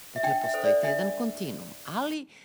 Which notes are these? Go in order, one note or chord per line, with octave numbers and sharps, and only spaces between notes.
E5
D4 G5
E5
A4 C5
D5
D4 E5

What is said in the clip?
Dakle, postoji te jedan kontinuum, ali